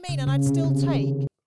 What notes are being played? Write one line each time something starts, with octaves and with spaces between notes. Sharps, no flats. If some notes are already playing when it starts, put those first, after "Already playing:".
C#3
C#3
C3
C#3
D#3